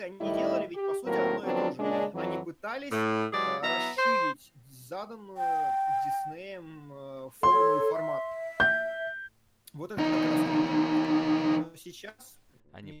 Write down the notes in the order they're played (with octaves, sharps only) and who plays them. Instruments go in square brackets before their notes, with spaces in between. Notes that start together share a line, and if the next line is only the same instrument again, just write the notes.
[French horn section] A2 D#3 G3 E4 D#5
G4
D#2 A2 F#3 A#3 C4 A#4
D3 F3 F#3 B3 C4 D4
A#2 C#3 G#3 C#4 D4
F2 E3 F#3
[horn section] A2
E3 F#3 G#3 G4 G#4 D5
F#3 B3 E4 E5 A#5
C5
[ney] G5
[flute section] A4 C#5 [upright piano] C6
[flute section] E5
[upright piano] G6
[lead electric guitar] E2 D#4